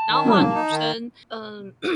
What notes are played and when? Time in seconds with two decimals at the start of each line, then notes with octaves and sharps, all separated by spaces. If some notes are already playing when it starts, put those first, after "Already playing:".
Already playing: A5
0.09 D#3
0.24 F#3
0.40 A#3
0.55 D#4
0.71 D#3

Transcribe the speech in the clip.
然后画女生，嗯，